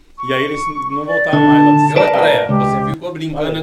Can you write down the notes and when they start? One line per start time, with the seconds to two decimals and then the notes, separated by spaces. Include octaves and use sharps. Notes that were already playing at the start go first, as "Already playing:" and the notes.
0.18 C#6
1.07 D5
1.33 D3 A5
1.96 A#4 B4 D5 A5
2.49 C#2 G4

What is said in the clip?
E aí eles não voltaram mais lá, Viu, desesperados. André? Você ficou brincando Olha.